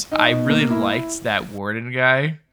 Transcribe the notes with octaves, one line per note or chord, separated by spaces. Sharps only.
D#4
B2
A#3
E4